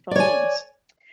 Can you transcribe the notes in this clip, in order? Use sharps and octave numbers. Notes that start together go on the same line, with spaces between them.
C#5 D5 G#5